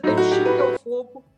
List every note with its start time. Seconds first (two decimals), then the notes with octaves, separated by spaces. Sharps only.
0.03 A2 F#3 D#4
0.17 F#4
0.31 G4
0.45 B4
0.59 B4